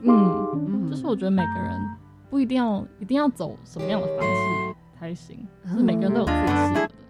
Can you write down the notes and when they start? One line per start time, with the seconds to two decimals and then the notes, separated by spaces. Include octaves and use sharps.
0.06 D#4 G4 G#4 F5 C6 D6
0.53 D#3 C#4 D4
0.73 C4
1.37 F#2 A3 A#5 G6
3.79 D#3 G#3 G4 C#5
4.21 G#2 F#3 A3 C6
5.88 A3
6.06 C3
6.27 D#2 G#3 D4 F4
6.47 F#2 D3 A3 B3
6.74 A3 E4 G#4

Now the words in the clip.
嗯嗯，就是我觉得每个人不一定要一定要走什么样的方式才行，就是每个人都有自己适合的。